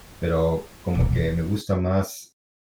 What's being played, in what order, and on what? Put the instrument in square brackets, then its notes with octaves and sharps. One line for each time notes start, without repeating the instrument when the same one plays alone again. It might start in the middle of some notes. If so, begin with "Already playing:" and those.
[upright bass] B2
D#3
E3